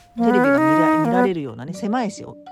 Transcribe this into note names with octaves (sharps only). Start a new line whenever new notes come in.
A#3
B3
C#4
D#4
A#3
B3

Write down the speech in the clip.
テレビが見ら見られるようなね狭いですよ。